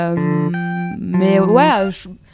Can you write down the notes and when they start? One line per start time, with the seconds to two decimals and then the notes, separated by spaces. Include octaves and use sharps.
0.17 D3
0.54 G5
1.14 F3
1.75 F5